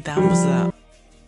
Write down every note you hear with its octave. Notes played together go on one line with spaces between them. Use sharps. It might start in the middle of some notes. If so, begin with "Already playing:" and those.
F3 G3